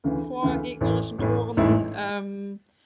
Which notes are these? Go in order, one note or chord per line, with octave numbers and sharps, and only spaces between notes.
D2 C#3 E3
D2 C#3 E3
A1 A2 E3
A1 A2 E3
A1 G#2 E3 A3 E4